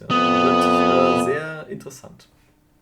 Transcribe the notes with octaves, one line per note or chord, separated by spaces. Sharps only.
F2 B3 D#6